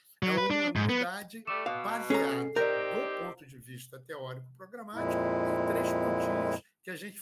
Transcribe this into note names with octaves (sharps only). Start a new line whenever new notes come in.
F#3
B4
D4
G#2
B3
G3 A3 D6 E7
B2 F5
C#4 G#4 A4 A#5 C7
D#3 C4 G4 A#4 D5 G6
F2 A#2 G#3 E4